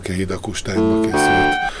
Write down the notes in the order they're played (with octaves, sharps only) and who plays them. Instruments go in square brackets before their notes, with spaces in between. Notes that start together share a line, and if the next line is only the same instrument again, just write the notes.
[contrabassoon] A2
[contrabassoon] D2 [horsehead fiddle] F#5 G5